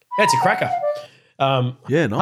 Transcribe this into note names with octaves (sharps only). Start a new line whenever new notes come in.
B5
A#5
F#5
F5
D5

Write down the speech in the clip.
it's a cracker. Um, yeah, nice.